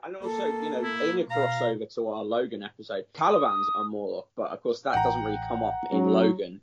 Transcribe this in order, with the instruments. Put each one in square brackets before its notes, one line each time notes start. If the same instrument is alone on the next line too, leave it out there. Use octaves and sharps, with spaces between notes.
[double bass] A#3 [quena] A4
[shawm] E4
[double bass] B2 [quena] F5 [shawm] A#5
[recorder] D#6
[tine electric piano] A1 G5 [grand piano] F#5 A#5
[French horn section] F#3 [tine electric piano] C#4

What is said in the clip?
And also, you know, in a crossover to our Logan episode, Caliban's a Morlock, but of course that doesn't really come up in Logan.